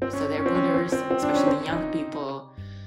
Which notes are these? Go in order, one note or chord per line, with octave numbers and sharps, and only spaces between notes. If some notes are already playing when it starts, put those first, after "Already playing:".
C4
C#4
C#4
C4
C#4
C4
C4
C4
D4
C#4
C4
D#4